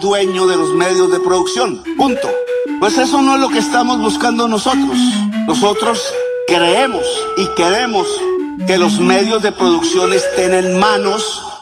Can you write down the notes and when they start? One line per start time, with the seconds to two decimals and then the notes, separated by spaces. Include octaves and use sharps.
0.22 F#4
1.85 E4
1.96 C#4
2.08 B4
2.15 C#5
2.26 B4
2.47 B4
2.67 D4
2.88 E4
3.49 D4
4.71 C#4
4.91 B3
5.12 G#3
5.32 A3
5.52 B3
5.63 G#4
5.73 A4
5.84 C#5
5.94 B4
6.03 C#5
6.12 B4
6.55 C#5
6.65 B4
6.76 A4
6.95 B4
7.15 A4
7.97 G#4
8.18 F#4
8.38 D4
8.59 F#3
8.79 G#3
8.99 B3
9.20 A3
9.60 B3
9.71 E4
9.81 E4
9.91 F#4
10.01 A4
10.12 B4
10.22 C#5
10.32 B4
10.43 C#5
10.63 C#5
10.83 B4
11.04 A4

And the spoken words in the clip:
dueño de los medios de producción. Punto. Pues eso no es lo que estamos buscando nosotros. Nosotros creemos y queremos que los medios de producción estén en manos